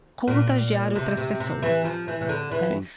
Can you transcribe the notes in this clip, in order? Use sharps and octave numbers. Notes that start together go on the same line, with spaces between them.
A#2
C3
C3
C3
E3
F3
E3
C3
D3
E3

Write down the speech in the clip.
contagiar outras pessoas. Né?